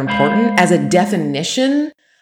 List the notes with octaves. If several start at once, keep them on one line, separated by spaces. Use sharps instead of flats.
G#3 C5 F5 B5